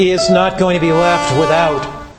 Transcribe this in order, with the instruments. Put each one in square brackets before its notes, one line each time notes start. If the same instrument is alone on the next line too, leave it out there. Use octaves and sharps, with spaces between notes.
[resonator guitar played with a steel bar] E5
[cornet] D4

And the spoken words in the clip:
is not going to be left without